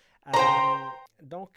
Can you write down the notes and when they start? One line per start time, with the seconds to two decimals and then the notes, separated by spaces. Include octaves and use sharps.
0.34 A#5
0.36 C5
0.39 G5